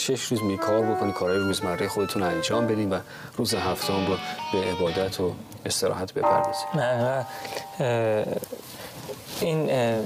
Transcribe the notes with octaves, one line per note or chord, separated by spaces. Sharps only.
C6
E4
F#4
C#6
F6
A4
E6
C5
D4
E4 F#4
G#4 D5
A3 F#5
D#5 A#5
A#4
D3 F#4
D5 G5 A5 A#5 C6 D#6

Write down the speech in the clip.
شش روز می کار بکنی کارهای روزمره خودتون انجام بدیم و روز هفتم رو به عبادت و استراحت بپردازیم این